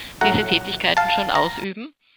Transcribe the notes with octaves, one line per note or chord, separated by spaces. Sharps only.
A#1 A2 F#3 A3 F#5 A#5
F5 A5
A#5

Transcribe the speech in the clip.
diese Tätigkeiten schon ausüben.